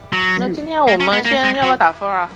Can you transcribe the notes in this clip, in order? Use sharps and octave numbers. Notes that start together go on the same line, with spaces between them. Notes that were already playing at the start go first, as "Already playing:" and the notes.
F#3
A#3
C#4
B3
A#3
G#3
F#3